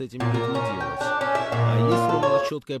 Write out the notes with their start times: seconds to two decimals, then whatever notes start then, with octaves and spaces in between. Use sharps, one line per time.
0.20 A#2
0.34 A#4
0.55 C#4
0.80 G5
1.01 D4
1.21 C#4
1.35 E5
1.52 A#2
1.92 F4
2.09 A4
2.23 C#5